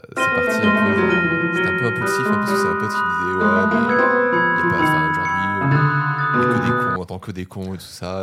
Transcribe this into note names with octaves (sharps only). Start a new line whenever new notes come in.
C4 F6 A#6 D#7 G7
B3
A3
G#3 F6 A#6 D#7 G7
A3
G3
F#3
F3 F6 A#6 D#7 G7
E3
F3
F#3 F6 A#6 D#7 G7
G3 B5 D#6 F#6
G#3
G3 B5 D#6 F#6
B5 D#6 F#6
G#3 B5 D#6 F#6
A3
A#3
B3 B5 E6 G#6 C#7
C4
B3
F3 B5 E6 G#6 C#7
F3
D#3 B5 E6 G#6 C#7
B5 E6 G#6 C#7
C#3
D3 D#6 F#6 A6
D#6 F#6 A6
B2
A#2
B2 D#6 F#6 A6